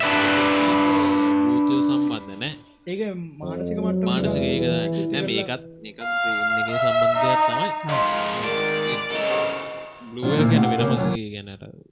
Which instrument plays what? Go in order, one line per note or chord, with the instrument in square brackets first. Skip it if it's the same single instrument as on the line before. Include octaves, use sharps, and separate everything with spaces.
[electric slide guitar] D4 B4 D5 E5
[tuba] F2
F#3
E2
E3
[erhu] F5
E5
D#4
[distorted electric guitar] F2 [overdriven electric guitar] D#3 G#3 [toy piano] D#5 C6 [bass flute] F5
[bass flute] A#4 [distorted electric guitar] D5
[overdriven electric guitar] C#3 E3 [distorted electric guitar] A4 A#5 [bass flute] D#5
[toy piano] G4 C5 F#5
[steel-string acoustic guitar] F3 F#3 D4 F4
A#2 A3 A#3 E4
G4 F5 F#5
C#3 G#3 A#3 G4 A#4
D#2 F#3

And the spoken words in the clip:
ඒක ඒක භූතයෝ සම්බන්ධ නෑ. ඒක මානසික මට්ට මානසික ඒක නෑ මේකත් මේකත් බ්‍රේන් එකේ සම්බන්ධයක් තමයි. මේ ඒත් මේ බ්ලුවල් කියන වෙනම ගැනට